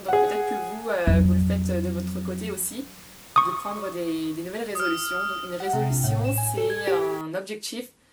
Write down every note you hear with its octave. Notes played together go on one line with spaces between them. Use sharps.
G#4 F#5
F2 F#3
C#6 D#6
D#6 F6
F#5
C3
A#1
A2
E7
G#5
A4
G#6
G4